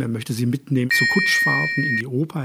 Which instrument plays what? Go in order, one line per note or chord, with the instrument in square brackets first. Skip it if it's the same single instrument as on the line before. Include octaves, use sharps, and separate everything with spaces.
[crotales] A#6 D7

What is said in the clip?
Er möchte sie mitnehmen zu Kutschfahrten in die Oper.